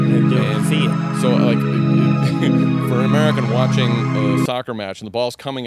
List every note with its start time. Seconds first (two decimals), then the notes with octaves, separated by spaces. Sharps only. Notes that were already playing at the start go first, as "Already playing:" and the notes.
Already playing: C#3 E3 G#3 D#6
0.20 E6
2.32 C3 E3 G#3 D#6
2.68 C#6
3.04 C6
3.39 D#6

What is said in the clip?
And do it with your And feet. So, like, it, it- for an American watching a soccer match and the ball's coming